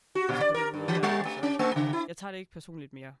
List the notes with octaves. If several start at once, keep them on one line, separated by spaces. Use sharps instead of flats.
F#4
A#2
D5
A#4
G2
E3
G3
A3
C#4
A3
C#3
E4